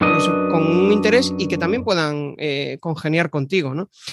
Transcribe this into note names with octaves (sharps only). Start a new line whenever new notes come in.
F#2 F#3 D4 B4 D#5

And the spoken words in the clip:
con un interés y que también puedan eh, congeniar contigo, ¿no?